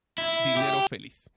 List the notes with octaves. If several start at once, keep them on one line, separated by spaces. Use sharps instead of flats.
E4
G4